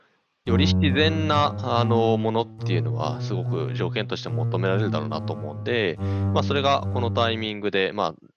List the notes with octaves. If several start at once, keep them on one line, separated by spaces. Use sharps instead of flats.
F#2
G2
G#2
A2
A#2
B2
B2
A#2
A2
G#2
G2
G2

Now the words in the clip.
より自然なあのものっていうのは、すごく条件として求められるだろうなと思うんで、まあ、それがこのタイミングで、ま